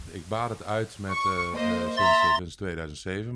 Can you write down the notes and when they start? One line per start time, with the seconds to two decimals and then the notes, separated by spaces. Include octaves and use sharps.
1.09 C#6
1.55 A#3 C5 D#5
1.97 E5 A#5 C6 A6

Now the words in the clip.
ik baad het uit met, eh, eh, sinds, eh, sinds 2007.